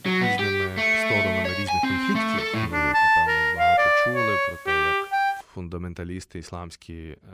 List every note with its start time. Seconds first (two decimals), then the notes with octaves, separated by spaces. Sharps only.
0.06 F#3
0.21 B3
0.39 G4
0.78 A3
1.45 C#5
1.69 G#5
1.83 C4
2.15 A3
2.38 A4
2.54 A2
2.73 D4
2.94 A5
3.28 A#4
3.59 F5
3.78 D5
4.15 C#5
4.67 G4
5.12 G5